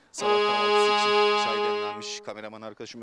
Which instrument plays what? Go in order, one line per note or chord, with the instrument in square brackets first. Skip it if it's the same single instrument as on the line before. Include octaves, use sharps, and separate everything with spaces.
[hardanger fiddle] G#3 G#4